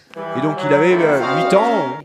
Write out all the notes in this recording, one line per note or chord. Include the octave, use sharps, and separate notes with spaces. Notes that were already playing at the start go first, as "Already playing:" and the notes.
E3 G3
F#3
D#3 F3 A3 D4 E4 F4
C4 C#4 F#4 D#5 F5
A3 C#4 A#4